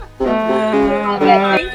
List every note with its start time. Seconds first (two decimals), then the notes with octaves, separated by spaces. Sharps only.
0.20 C3
0.25 B2 A3
0.49 C3
0.72 C#3 G#3
1.20 D3 G3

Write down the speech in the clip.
we love it. All Thank right.